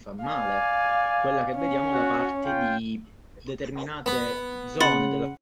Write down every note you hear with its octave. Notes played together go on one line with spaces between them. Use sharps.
D5 F5 G#5
C#4
F#4
F4 G5
B3
C#3 F#5 B5 C6 A6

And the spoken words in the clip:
fa male, quella che vediamo da parte di determinate zone della